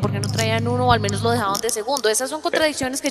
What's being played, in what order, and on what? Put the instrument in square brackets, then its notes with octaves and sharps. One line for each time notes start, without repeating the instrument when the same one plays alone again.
[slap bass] G#2 C3 D#3 G3